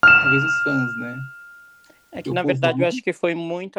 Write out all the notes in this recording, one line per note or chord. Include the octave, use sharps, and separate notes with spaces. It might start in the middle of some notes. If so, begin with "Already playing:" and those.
F6 E7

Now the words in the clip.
talvez os fãs, né? É que, na verdade, eu acho que foi muito.